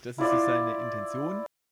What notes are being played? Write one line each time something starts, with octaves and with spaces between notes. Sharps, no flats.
E4 F4 D5